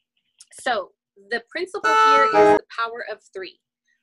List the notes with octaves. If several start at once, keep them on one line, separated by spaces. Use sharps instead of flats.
A4 E6 F#6
E3 D#4 G#4